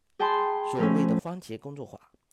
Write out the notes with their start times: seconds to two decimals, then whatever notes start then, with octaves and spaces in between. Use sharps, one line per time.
0.19 G#4 G5 A5 B5 C6
0.79 F3 A3 C#4